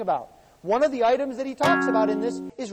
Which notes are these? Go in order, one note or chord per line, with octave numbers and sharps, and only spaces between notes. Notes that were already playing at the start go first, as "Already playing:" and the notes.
F#3 C#4